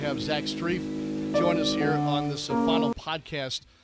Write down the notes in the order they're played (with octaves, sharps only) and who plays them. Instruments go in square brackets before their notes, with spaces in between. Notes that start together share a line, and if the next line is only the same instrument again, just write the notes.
[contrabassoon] G#1
[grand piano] D5
[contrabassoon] D3
[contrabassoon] C#3 [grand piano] A#3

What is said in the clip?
have Zach Strief join us here on this uh, final podcast